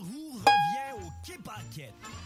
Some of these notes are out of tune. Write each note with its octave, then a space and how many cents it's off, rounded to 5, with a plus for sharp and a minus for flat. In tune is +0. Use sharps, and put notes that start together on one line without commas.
G#5 -25